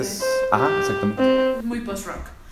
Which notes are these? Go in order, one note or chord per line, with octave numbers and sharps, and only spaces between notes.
C5
G4
C4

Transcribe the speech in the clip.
es. Ajá, exactamente. Muy post-rock.